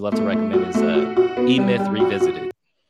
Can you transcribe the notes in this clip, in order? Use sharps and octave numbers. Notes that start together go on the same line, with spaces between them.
A3
A3
F#4
A3
F#4
F#4
B3
G3
G3
F#4
F#4